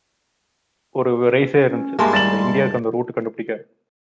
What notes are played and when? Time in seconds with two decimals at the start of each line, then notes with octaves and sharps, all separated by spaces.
1.69 C#4
1.99 G2 G#3 A#3 G4 E5 A5 C6
2.13 D#3 G3 A6 E7 F#7